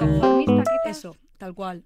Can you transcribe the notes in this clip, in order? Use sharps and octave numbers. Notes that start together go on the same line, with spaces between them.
C#2 D#3
C4 G4 C5
G#2 B3
E5